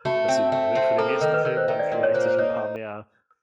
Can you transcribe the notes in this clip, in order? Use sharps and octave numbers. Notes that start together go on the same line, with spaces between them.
A3 F#4
C4
A3
C4
A#3 A4
A4
D#3 A#4
B4
D#3 A#4
C5
D#3 E5
D5
A#2 D5
C#5
A#3 C5
C5
D#4 C#5